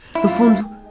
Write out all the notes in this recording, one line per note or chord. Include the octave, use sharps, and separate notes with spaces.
E4
F#2 F4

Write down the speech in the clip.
No fundo,